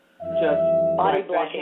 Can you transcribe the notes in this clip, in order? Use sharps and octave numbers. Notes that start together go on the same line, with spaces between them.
F2 E3 G3 E5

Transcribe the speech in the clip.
just body like blocking.